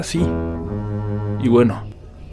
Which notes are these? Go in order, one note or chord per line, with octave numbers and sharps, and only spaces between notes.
E2
G#2